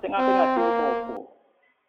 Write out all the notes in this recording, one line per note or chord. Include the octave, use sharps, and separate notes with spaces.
C4
A#3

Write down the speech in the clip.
Sing ape ngaji wis?